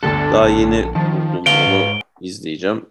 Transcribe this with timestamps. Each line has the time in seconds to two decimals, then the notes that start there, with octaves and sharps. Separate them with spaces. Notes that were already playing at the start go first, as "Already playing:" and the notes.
0.03 G1 D2 D3 D4 A4
0.43 A#1
0.95 D#3 F3 A5
1.46 D3 B4 C#5 F5 D7 G7
1.67 G#2